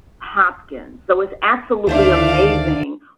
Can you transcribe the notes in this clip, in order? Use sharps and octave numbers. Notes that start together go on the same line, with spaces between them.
D2 D#3 A3 D4 C5 D5 E5 F5